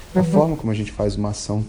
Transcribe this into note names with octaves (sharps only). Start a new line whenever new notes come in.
E3 F#3
G3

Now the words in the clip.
a forma como a gente faz uma ação.